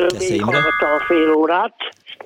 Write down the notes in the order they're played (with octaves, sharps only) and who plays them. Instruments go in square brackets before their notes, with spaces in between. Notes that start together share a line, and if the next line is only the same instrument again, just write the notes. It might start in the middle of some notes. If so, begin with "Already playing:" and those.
[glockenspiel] D6 D#6 F#6 G#6 C7